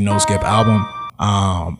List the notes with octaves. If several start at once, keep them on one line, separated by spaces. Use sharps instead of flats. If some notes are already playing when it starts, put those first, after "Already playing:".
D#4
D6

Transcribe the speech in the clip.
no skip album. Um,